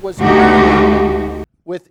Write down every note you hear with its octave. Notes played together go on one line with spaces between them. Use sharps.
D2 G#3 A3 D#4 F#4 G4